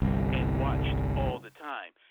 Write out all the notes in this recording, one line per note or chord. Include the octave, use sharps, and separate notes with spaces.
G1 C2